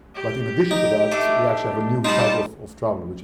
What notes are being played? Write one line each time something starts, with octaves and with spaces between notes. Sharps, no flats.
G4
D#4
A3 D4 D6
G3 D#4 F4 D5 A5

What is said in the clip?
But in addition to that, we actually have a new type of, of travel, which